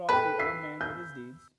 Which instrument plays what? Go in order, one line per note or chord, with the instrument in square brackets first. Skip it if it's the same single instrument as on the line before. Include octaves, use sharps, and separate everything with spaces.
[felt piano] A4 G5 [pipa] B4
[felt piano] E6 B6 C7
G6